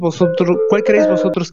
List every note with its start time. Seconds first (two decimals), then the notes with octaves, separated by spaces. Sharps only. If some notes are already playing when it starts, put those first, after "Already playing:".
0.22 C5
0.37 B4
0.54 A4
0.70 B4
0.86 C5
0.97 D#4 D#5
1.08 C5
1.19 B4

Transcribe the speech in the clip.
vosotros, cuál creéis vosotros